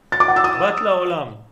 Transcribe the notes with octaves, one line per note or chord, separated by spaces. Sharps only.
A6
D6
F#5
E6
D#6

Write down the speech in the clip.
באת לעולם,